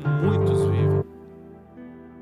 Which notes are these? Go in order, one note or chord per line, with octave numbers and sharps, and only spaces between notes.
D3 F4
G2
F3
G2
D3